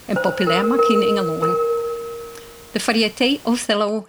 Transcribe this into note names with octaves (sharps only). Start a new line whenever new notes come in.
C5
A#4
A#4
A#4